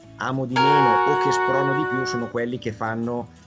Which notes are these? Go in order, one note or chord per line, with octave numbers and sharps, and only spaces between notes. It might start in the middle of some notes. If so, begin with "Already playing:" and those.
F#4 A#4 G#5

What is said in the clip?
amo di meno o che sprono di più, sono quelli che fanno